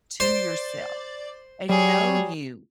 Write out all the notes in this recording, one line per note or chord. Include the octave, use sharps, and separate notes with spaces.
C5 D5
F#3 G3 G#4 C#5